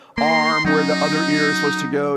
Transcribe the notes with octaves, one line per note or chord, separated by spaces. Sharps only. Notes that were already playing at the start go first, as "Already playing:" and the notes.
A#3 A#5 C6
F#3 C4 C#4 D#4